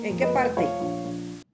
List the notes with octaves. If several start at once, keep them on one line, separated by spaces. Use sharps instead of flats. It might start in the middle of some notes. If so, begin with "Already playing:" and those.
Already playing: A#3
F2
B4 D#5
F1
F3 C#5 F5
A#1
A#1